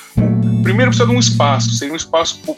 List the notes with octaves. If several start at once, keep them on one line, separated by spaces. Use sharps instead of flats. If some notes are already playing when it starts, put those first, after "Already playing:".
A#2 F#3 A3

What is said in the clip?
um- primeiro precisa de um espaço, sem um espaço